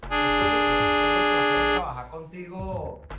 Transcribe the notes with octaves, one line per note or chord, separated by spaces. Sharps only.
D4 G#4